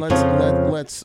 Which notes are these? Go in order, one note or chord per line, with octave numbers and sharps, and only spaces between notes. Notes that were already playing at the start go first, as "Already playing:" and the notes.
F2 C#3 F3 F4 C#5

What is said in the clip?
nature. let's let let's